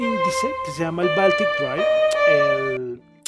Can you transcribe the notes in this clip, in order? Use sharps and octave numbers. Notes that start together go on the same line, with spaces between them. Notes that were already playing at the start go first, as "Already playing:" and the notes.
Already playing: C5
D5
D#5
D5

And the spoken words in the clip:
índice que se llama el Baltic Dry, el,